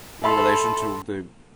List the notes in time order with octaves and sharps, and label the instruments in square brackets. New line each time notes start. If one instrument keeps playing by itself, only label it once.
[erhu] A4 [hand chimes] E5 B5 C6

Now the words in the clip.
in relation to the